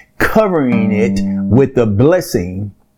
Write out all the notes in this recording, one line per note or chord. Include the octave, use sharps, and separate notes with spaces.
G2